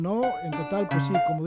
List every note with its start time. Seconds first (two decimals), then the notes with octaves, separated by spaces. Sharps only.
0.23 F#5
0.52 D4
0.91 C#3
1.14 F5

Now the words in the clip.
¿no? En total, pues sí, como